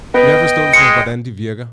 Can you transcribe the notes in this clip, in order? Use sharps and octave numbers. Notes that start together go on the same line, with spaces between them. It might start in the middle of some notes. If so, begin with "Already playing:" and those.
B3 D#5 G5
G#3 C#7